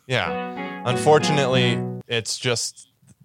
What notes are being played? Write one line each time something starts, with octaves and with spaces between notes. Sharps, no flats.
F#3 B3 F#4
F#3 C#4 G#4
A2 F#3 B3 F#4
F#3 B3 F4 G#4
B2 F#3 B3 F#4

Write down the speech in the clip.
yeah. Unfortunately, it's just